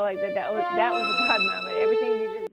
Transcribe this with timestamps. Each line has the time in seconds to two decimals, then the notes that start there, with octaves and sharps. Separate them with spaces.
0.12 D5
0.56 F4
0.94 E6
1.67 A4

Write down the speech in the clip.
like that that was that was a God moment. Everything you just